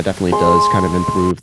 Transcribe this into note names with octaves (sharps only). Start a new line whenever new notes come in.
G#3 C6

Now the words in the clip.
definitely does kind of improve